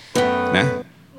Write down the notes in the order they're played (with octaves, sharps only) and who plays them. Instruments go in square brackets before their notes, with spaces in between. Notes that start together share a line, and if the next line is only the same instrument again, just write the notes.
[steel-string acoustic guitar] F#2 A3 [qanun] B3 G5 [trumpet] B4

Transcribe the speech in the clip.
Ne?